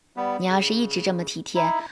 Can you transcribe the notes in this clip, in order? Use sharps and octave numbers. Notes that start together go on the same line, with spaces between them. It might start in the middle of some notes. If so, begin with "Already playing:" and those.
G3 B3
C#3
D#4 E4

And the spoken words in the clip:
：“你要是一直这么体贴，